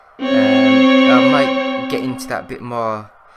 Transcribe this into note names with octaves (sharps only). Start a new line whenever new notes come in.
C4 C#5